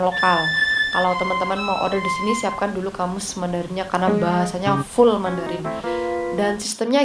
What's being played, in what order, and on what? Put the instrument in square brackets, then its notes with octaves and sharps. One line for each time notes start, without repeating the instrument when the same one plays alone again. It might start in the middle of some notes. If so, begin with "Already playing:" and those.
[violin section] A6
C6
E6
C6
[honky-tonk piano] G#3 G#4
[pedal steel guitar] C#3 D#4 D6 [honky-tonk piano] G6
[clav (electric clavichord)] C#4 [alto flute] F#4
[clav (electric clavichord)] D#4
A3 C4 E4
[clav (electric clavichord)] A#3 [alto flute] F4 [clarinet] B4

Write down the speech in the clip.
lokal. Kalau teman-teman mau order di sini siapkan dulu kamus Mandarinnya karena bahasanya full Mandarin. Dan sistemnya